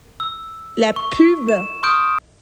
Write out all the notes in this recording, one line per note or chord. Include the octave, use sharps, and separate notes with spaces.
E6
C#6
E7
C6 C#6 D#6 F6 G6 D7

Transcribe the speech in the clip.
la pub.